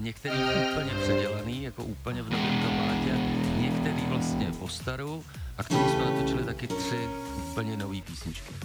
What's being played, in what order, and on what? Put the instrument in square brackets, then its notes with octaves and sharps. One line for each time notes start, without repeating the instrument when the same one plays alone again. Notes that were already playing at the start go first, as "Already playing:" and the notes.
[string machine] C3 D#5 G5 F6
G2 C5
[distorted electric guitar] E2 G#3
[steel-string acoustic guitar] C#3 E3 A3 C#4 G4 B4
C#4 A#4